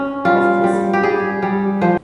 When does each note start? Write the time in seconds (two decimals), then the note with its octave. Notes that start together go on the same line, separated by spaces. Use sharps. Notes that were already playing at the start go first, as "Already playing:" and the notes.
Already playing: C#4
0.25 G3 F4
0.64 G3
0.93 G4
1.03 G3 G#4
1.42 G3
1.81 F3 C5